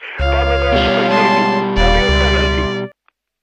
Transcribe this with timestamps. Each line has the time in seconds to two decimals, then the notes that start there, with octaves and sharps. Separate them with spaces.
0.19 C#2 F4 C#5 F5
0.72 B2 G3
1.11 G#3 A5 C6
1.76 D#1 F4 D5 F5 B5
2.09 C#2 E5 C6